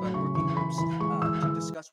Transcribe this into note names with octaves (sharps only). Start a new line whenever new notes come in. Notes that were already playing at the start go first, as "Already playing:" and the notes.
Already playing: A2 F#3 B5
C#3 C#6
E3 C#6
E3 B5
E3 B5
G#3 C#6
E3 E6
E3 E6